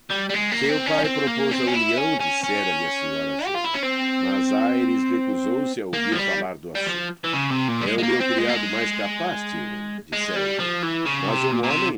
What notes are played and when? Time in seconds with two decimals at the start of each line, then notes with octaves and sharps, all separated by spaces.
0.11 G3
0.30 G3
0.34 G#3
0.52 A#3
0.69 C4
0.86 C#4
1.04 C4
1.27 A#3
1.51 C4
1.67 C#4
1.74 E4
1.97 C#4
2.20 C#4
2.44 C#4
3.46 G4
3.55 F4
3.65 E4
3.74 C#4
3.83 C4
5.93 A#3
6.12 F3
6.17 G3
6.75 G3
6.87 F3
7.24 E3
7.33 C#3
7.51 C3
7.68 A#2
7.81 G3
7.86 G#3
7.98 G#3
8.03 A#3
8.21 C4
8.39 G#3
8.49 A#3
8.55 G#3
10.13 G#3
10.36 G3
10.60 F3
10.83 E3
11.06 C#3
11.29 C3
11.53 A#2
11.63 A#2
11.70 C3